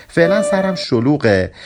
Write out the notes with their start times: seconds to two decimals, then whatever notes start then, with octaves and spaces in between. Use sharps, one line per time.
0.22 D5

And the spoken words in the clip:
فعلا سرم شلوغه.